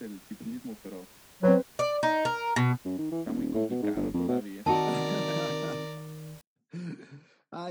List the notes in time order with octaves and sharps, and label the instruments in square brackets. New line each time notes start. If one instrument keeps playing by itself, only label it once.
[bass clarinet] F#3 [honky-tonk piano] C4 B4
[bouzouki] D5
D#4
A#4
B2
[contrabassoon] F#2
D#3
E3
D#1
D#1
A2
B2
G#2
G1
F2
B2
[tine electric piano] D#3 [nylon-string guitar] C4 D#4 F#4 [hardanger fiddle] A#4 D5 [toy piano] A5